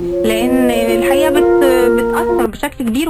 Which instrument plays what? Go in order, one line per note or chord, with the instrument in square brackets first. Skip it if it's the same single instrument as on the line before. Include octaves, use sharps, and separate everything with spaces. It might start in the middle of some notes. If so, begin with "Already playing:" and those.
Already playing: [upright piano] F3
[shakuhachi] C#5
[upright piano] B3 [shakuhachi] D#5
[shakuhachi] C#5
[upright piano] F4
[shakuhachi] C#5
[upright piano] F4 [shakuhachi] A#4
[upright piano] A#3
F4